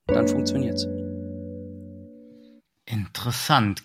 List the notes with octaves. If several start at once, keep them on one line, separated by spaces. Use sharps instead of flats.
F#2 G#3 A#3 D4 B4 C#5